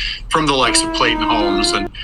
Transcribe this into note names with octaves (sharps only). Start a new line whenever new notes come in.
E4
D#4
F4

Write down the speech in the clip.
from the likes of Clayton Homes and